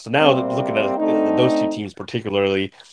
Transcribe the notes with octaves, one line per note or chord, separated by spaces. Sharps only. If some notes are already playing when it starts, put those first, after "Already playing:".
C3 G3 A#3 C4
D3 A3 C4 D#4